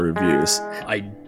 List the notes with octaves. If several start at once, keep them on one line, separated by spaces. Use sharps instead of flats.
G#3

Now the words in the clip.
reviews? i